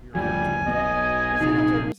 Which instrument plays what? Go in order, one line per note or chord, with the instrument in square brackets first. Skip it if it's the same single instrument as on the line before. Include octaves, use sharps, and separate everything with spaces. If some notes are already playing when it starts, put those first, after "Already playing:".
[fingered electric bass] F#1 D2 F3 [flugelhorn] G3 [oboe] G#5
[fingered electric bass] B1 B2 B3 [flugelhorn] D#5
[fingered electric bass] A#1 C3 [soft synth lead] D#4 [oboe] G#4